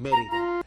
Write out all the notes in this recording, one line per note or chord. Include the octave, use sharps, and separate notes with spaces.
A#5
F4 A#5